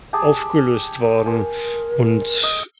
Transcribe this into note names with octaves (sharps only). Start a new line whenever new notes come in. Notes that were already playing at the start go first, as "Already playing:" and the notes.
G4 G#4 A5
A#4 G#5 C6
D#5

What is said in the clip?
aufgelöst worden und